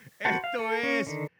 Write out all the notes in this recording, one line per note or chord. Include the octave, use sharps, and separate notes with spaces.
F#4 B4 C5 F#5 A5
F5
A4
C#4
D3 D#3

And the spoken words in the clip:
esto es